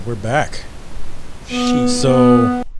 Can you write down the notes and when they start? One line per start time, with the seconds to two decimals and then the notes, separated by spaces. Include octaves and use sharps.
1.50 B3
2.04 B3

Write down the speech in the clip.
we're back. She. So,